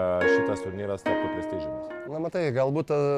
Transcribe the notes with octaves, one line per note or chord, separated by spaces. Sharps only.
C#4 F4 A#4 C#5
D#4 F4 G#4 D#5
F4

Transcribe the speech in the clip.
šitas turnyras taptų prestižinis. Na, matai, galbūt ta